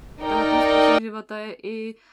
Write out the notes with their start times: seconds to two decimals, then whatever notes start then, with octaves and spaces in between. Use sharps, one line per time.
0.19 D#4 A#4 D5 G5